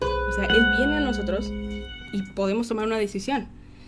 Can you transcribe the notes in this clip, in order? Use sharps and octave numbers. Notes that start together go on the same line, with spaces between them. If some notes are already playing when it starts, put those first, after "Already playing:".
B1 G#4 B4 C5
G#3 F#5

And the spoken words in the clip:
O sea, Él viene a nosotros y podemos tomar una decisión